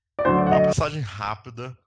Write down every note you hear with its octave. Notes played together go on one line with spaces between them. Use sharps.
D5
D2 D3 F#3 C5
D5
F#5
D#5